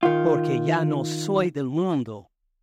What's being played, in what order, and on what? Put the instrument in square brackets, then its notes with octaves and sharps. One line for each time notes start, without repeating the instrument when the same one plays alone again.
[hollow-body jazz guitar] D#3 F4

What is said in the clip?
porque ya no soy del mundo,